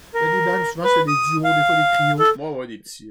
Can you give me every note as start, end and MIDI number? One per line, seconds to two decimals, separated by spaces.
0.14 0.69 70
0.84 1.01 71
1.08 1.36 87
1.44 2.12 77
2.19 2.29 69